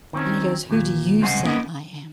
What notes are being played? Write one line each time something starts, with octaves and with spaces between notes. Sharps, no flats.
D#3 C4 C#4
D#2 A#2
C2 C#3 G#3 C5 F#5 G#5
A#3 B3 C#4 D#4 A#4 B4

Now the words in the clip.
And he goes, Who do you say I am?